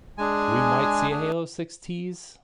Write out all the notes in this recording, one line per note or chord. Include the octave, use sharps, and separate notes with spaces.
G#3 D4 G#4 G#5
A3 D4 G#4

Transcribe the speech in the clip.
we might see a Halo Six tease.